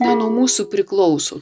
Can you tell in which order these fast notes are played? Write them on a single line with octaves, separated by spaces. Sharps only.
F#5 F4 G#4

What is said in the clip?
ne nuo mūsų priklauso,